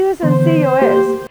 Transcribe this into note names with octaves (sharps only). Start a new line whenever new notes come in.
D3 E3 B3 C5
A#3 G4